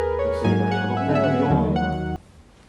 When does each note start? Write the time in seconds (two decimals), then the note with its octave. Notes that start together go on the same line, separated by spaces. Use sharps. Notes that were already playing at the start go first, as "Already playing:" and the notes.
Already playing: D#2 G#4 A#4 B4
0.19 C#5
0.44 G#2 F#3 A#3 G#5
0.71 F#5
0.97 E5
1.15 E5
1.24 F#5
1.50 D#2 D#3 F#3
1.76 F#5